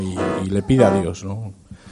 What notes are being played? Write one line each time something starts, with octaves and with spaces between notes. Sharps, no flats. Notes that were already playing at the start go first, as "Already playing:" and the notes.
G#2 D#3 F#3 B3 E4
C3 E3 G3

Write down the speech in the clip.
Y, le pide a Dios, ¿no?